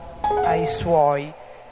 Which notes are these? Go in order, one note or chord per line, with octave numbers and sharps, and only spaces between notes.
G#5
G#4
F#5
F5
A4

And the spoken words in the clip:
ai suoi.